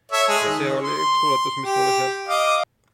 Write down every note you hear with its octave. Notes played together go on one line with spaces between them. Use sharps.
A4 C#5 E5
G#3 G#4
D#3
C6
G4
D#5 F5 D6